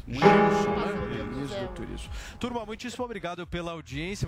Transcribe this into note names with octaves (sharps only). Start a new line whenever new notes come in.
E3 G3 G#3